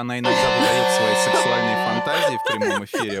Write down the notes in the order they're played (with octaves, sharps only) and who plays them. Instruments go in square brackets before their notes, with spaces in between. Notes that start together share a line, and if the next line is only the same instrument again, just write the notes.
[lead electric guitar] F#3 [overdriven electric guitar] C5 [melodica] D5 [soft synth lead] A5